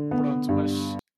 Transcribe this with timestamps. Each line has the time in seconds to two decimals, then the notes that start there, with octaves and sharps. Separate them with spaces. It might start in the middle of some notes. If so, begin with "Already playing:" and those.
Already playing: D3
0.11 B3
0.49 G2